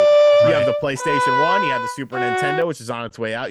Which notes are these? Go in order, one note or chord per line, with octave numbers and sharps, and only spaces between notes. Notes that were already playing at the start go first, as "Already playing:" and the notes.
Already playing: D5
B4
F#4